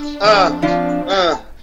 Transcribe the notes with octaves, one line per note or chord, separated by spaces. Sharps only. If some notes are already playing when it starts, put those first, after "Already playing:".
Already playing: D4
F2 C4
F3 D4 F4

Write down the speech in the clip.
Ah, ah.